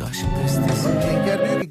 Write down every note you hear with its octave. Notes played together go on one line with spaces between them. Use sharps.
C#3 F#3 C#4 A5
A2 E3 C4 E5
D#3 G#3 C4 D#5
C#3 G#3 C4 C#5
E3 G#3 C4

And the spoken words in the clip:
aşk bestesi Bak Cenker diyor ki